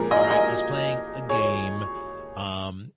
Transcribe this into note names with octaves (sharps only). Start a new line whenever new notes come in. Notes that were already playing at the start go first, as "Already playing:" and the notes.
Already playing: A#2 F3 G#3 G#4 A#4
D#5 G#5
D#5 G#5
G#4 C#5